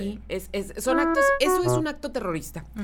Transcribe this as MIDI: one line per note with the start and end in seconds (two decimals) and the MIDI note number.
0.88 1.16 64
1.16 1.34 73
1.45 1.57 66
1.64 1.77 47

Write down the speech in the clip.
Sí. Es, es- son actos, eso es un acto terrorista.